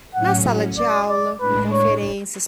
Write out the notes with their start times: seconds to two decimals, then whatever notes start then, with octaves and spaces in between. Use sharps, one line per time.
0.15 A2 F#3 C#4 F#5
0.78 D5
1.09 D5
1.40 A2 G#3 D4 B4
1.72 C#5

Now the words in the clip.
na sala de aula, em conferências,